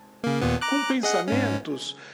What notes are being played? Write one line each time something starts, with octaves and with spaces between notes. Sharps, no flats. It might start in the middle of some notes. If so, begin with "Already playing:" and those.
C#3 A#3
D#2 A#2 B3
A#5 D6 F#6
G#4 D#5 F#5
G#2 C#4